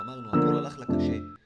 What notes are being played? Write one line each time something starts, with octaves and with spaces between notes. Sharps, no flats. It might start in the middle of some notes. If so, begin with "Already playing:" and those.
Already playing: E6
D3 F3 A#3 D4 E6
F2 C3 F3 A3 D4